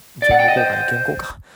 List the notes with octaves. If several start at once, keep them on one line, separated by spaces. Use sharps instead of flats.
D5
F#5
G5
D#5
C5